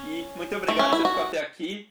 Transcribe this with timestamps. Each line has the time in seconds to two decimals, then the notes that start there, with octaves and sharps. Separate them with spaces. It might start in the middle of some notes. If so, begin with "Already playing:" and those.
Already playing: C#4
0.68 A3
0.79 C#4
0.93 E4
1.05 F#4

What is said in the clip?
E muito obrigado você ficou até aqui.